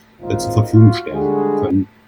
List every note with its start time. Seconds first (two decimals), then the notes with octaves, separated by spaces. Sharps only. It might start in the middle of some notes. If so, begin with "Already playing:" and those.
0.21 G#1 C#2 A#2 C4 D#4 F4
0.72 F4 F#4
1.12 D3 G3 G#3 F#4 G#4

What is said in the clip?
äh, zur Verfügung stellen können.